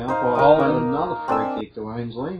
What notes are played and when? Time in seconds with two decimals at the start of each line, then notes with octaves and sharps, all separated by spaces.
0.08 D#4 C5 F5
0.35 A#4 C#6 D#6
0.60 A#3
1.28 C4 D4 G#5 E6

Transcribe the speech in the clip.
Umpire's Holden. played another free kick to Ainslie.